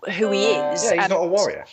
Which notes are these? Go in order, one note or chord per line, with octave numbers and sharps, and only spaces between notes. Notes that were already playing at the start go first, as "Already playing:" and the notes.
C4 D5
D3